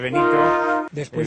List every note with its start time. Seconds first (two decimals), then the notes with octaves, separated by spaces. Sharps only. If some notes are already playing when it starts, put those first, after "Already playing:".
0.11 D#4 F4 A#4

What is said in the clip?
Benito, Después